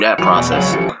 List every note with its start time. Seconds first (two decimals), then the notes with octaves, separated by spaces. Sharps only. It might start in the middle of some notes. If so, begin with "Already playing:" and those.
0.18 E3 F#3 F#4 B5 C#7 F7
0.33 E2 B2
0.52 C#2 F#3 G#3 C#4 F5 F#7
0.71 E3 F3 G3 A4 C#7